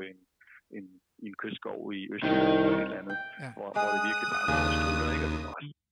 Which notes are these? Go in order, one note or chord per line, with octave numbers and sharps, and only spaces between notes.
C2 D#3
G5
G#3 D#6 F#6
D#2 C#3 D4